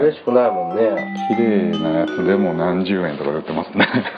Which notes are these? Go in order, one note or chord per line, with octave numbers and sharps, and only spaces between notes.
F#5
E4
G3
G5
G#3
D#4
F#4